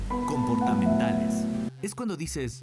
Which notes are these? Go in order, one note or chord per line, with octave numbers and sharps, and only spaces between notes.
B3 B5
B3
A5
A2
F#5
F#3
A2 E5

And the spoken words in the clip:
Comportamentales. Es cuando dices...